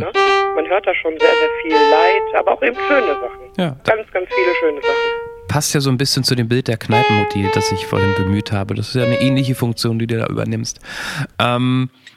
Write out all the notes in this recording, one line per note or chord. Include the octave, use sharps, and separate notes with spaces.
G4
A#4
A4
G4
B4
A#4
G#4
A4
A#4
C#5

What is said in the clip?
ne? Man hört da schon sehr, sehr viel Leid, aber auch eben schöne Sachen. Ja. Ganz, ganz viele schöne Sachen. Passt ja so ein bisschen zu dem Bild der Kneipenmutti, das ich vorhin bemüht habe. Das ist ja eine ähnliche Funktion, die du da übernimmst. Ähm,